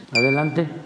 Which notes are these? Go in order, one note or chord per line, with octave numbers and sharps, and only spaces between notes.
D7